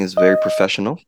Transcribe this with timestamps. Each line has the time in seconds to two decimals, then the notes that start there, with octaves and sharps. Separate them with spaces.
0.17 D#5